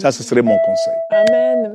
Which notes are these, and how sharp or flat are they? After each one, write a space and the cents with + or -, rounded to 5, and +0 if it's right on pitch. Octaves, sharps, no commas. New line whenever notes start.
E5 +0
E5 -40